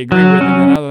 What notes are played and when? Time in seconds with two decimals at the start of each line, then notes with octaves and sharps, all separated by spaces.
0.12 F#3
0.41 C#4